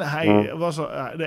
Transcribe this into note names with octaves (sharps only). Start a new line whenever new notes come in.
G#2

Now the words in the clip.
hij was de